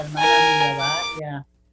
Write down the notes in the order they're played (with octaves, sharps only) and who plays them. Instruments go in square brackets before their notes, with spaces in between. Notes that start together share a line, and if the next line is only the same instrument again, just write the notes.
[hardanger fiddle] A#4 G#5
D6